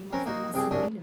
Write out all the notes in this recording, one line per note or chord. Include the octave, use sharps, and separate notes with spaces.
C4 C#4 A#4 B4
A#3 D#4 F#4
C2 C4 G#4 D6
C2 F#2 D4 F#4 D#6